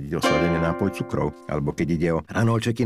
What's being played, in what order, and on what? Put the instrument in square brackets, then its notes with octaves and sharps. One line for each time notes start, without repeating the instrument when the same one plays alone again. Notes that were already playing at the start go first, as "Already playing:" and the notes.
[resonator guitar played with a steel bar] C4 F4 C5 D5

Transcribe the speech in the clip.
ide o sladený nápoj cukrov, alebo keď ide o ranolčeky,